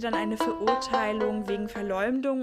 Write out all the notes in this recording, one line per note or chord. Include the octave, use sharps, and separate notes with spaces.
E4
E4
C4
C4
B3
A#3
A#3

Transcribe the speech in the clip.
dann eine Verurteilung wegen Verleumdung